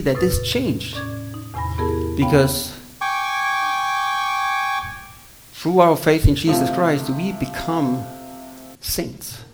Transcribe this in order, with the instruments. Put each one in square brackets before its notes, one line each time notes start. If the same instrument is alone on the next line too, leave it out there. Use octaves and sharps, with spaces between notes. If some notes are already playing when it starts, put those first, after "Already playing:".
[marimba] E2 A2 C3 B4 D#6 A6
A2 C#4 D5 D6 G#6
D#4
E2 A2 C3 G#5 B5 A#6
B3 E4 G4 G#4 A#4 A5
D2 B3 C#5 F5 G5
[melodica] G5 G#5 C#6 D6
[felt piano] C3 F3 A3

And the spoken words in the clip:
that this changed. Because through our faith in Jesus Christ, we become saints.